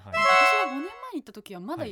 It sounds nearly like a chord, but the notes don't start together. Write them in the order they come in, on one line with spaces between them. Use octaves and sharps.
E5 C6 E6 C#5 F#5